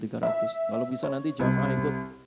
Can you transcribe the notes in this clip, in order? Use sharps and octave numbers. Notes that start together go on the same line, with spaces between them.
E5
C#5
C2